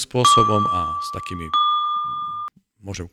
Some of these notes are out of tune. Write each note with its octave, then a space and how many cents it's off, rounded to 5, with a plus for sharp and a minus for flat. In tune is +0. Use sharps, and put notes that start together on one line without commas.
D6 -15
D6 +40